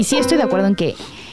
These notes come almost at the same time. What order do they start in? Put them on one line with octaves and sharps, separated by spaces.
C5 B4 C4